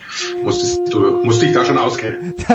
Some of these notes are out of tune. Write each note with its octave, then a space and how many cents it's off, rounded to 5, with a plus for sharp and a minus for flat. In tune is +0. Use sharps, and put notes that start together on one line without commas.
F4 +25